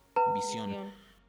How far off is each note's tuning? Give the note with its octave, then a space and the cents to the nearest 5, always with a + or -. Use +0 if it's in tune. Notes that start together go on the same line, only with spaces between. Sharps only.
B4 +0 F#5 +0 A#5 -40